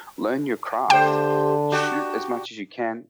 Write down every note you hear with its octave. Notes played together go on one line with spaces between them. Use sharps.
D3 A3 G4 C5 G5
D4 F#4 G4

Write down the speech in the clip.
Learn your craft. Shoot as much as you can.